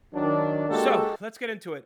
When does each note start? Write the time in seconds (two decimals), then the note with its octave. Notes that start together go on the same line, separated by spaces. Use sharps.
0.14 D#3 F#3 D4
0.68 G#3 A#3 F#4 G4 A4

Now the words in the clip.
So let's get into it.